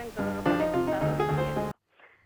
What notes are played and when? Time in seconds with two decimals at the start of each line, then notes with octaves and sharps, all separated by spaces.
0.19 G2
0.46 F3 D4
0.60 D#4
0.73 C3 F4
0.87 D#4
1.01 D2 D#4
1.20 G#4
1.29 D2
1.38 C5
1.56 G#3